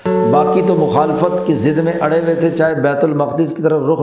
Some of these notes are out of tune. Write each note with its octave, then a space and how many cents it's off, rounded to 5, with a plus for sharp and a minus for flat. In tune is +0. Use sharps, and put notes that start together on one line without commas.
F#3 +0 A4 +15 A5 +25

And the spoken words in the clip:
باقی تو مخالفت کی ضد میں اڑے ہوئے تھے، چاہے بیت المقدس کی طرف رخ